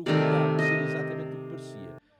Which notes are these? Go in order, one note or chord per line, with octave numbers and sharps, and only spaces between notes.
C3 D#3 A3 D5
D#5